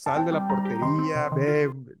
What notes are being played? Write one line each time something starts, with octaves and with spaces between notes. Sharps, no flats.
A5
C4 G5
G3
G3 A#5
G4
D#3 C6
C4
C3
D#3
F4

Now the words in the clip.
sal de la portería, ve,